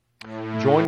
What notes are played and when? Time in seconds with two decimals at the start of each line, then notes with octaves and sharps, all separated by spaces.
0.20 A2